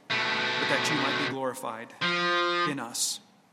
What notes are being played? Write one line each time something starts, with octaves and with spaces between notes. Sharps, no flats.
B2 A3
F3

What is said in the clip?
but that you might be glorified in us,